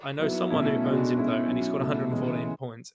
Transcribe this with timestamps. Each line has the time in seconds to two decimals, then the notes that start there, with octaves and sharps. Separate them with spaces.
0.19 F#3 B3 E4
0.51 B2 A3 C#4 E4
0.83 B2 G#3 D4 F#4
1.14 B2 G#3 C#4 E4
1.47 F#3 C#4 E4
1.79 B2 A3 E4
2.11 C#3 E3 G#3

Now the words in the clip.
I know someone who owns him though, and he scored 114 points.